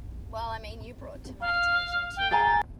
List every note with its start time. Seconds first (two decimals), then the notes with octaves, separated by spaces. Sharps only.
1.41 F5
2.17 G5
2.31 G#4 G#5 A#5 A6